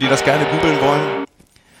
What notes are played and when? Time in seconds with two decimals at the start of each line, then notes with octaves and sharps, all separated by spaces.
0.04 C#4 G4 A#4 D#5 F#5